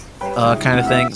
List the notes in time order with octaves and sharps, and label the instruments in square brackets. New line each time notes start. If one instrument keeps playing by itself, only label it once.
[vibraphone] G3 G4 [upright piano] C#4 B4 G5
[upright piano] C#2 D#6 [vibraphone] G3 D#4 E5
[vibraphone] C4 E4 G4
[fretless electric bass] D2 [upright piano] F#5 F6
[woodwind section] E5